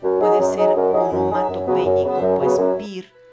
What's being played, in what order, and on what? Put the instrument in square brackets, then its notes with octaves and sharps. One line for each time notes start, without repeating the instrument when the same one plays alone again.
[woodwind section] F#2
F#3 D#4 G#4
F#2
F#3 D#4 G#4
F#2
F#3 D#4 G#4
F#2
F#3 D#4 G#4
F#2
C#3 F#3 B3
F#2
C#3 F#3 B3
F#2
C#3 F#3 B3
F#2